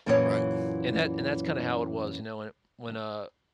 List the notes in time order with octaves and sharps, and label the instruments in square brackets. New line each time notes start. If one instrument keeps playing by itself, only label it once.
[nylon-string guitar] F#2 A#2 E3 C#4 E4 C#5